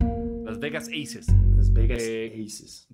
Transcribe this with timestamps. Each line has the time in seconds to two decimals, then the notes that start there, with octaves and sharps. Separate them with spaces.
0.01 A#3
1.28 F#1